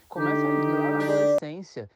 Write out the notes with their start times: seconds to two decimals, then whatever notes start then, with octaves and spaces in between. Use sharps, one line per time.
0.18 D3 D#4 G4
1.00 D4